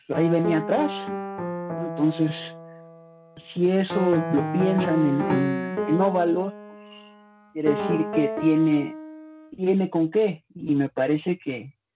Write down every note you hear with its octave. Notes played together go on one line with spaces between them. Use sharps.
E3
G#3
G3
G3
F3
E3
F3
E3
D#3
E3
F#3
F3
G3
F#3
G#3
G#3
G3
G#3
A3
D#4